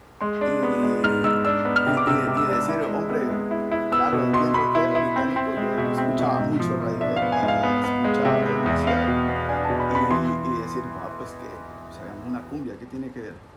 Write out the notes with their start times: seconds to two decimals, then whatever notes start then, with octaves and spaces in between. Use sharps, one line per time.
0.21 G#3 C6
0.41 D4
0.63 B3
0.83 G#3
1.04 G#2 F6
1.24 G#2 E6
1.45 D4 E6
1.65 B3
1.76 F6
1.87 C3
1.97 D6
2.07 C3 E6
2.27 C3
2.37 E6
2.48 D4 E6
2.69 E4
2.89 G#3
3.10 B3
3.30 G#3
3.51 E4
3.71 E4
3.92 B3 E6
4.13 B2
4.33 B2 C6
4.54 B2 B5
4.75 E4
4.95 E4
5.16 C4
5.36 C4
5.57 G#3
5.78 B2 E5
5.98 C4
6.19 B2
6.40 G#2
6.60 F3
6.81 F3
7.01 D4 E5
7.16 F5
7.22 B3
7.32 G#5
7.43 G#2
7.48 F5
7.63 B3
7.84 B3
8.04 G#3
8.25 C3 E5
8.46 B3
8.66 E2
8.87 B3 F5
9.07 B2
9.28 B3
9.49 D4 G#5
9.64 A5
9.70 B2
9.80 B5
9.90 B3 B5
10.11 E3 C6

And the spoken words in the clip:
y, y, decir, hombre, claro, es bien rockero, británico, yo, yo escuchaba mucho Radiohead, la verdad, escuchaba demasiado y, decir, va, pues que pues hagamos una cumbia, ¿qué tiene que ver?